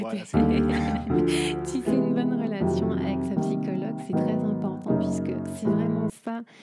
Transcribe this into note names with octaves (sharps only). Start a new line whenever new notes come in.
D#2 D3 G3
D2 D3 F3
C3 E3 G#3 B3
F2 C3 D#3 F#3
C3 D#3 G3 A#3
G#2 D#3 F#3 B3 D#4
F#2 C#3 F#3 A#3 D#4
A2 E3 G#3